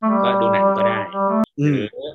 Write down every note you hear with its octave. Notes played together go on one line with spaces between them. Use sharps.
A3
G3
G3
A3